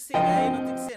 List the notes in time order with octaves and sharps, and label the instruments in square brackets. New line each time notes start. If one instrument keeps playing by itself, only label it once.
[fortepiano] F3 D#5 G5
C4